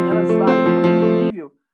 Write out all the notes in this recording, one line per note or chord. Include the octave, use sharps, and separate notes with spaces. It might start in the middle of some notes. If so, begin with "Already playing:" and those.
Already playing: F3 C4
F3
A3
C4
F3
F3
A3